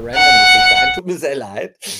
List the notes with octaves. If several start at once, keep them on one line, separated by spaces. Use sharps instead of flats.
F#5